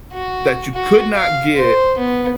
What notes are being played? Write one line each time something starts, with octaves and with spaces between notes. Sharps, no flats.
F#4
F#4
F5
C5
B3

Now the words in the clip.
that you could not get